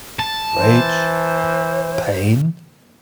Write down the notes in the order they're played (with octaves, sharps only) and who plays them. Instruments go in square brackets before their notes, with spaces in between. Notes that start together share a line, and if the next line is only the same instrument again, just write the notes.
[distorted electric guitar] A5
[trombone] E3 [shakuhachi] C5